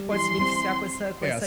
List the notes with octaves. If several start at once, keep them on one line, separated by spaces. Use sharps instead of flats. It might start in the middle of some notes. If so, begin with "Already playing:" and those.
Already playing: G3
E3 C6
C4